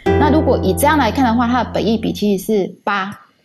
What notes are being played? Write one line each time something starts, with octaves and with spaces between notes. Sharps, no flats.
F2 E4 G4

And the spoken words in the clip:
那如果以这样来看的话，它的本益比其实是八。